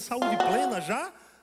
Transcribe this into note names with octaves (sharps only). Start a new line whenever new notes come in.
F4
F#4